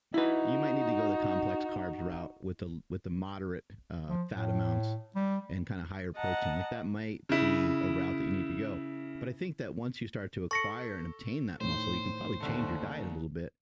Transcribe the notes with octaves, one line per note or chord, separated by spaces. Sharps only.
D#4 E4 F#4 B4
F3
A2
G3
D#5 F#5 A5 A#5
C#3 E4
A4 C#6 A#6 C#7
A2 D#3 C5
D#2 D3 A3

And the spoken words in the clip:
you might need to go the complex carbs route with the with the moderate uh, fat amounts and kind of higher protein. Like that might be a route that you need to go. But I think that once you start to acquire and obtain that muscle, you can probably change your diet a little bit.